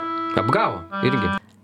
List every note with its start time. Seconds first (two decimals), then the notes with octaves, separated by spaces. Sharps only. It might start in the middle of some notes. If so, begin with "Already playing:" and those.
Already playing: E4
0.93 G3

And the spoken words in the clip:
Apgavo irgi.